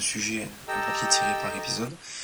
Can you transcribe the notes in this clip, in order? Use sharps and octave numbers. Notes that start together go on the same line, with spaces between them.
G4 A4 D#5 G5 A#5 E6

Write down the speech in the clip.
sujet, un papier tiré par épisode.